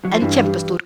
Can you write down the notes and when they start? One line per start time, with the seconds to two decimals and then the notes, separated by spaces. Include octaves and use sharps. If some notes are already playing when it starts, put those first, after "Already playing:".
0.05 F#3
0.14 F3
0.21 G2 E3
0.44 G3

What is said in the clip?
en kjempestor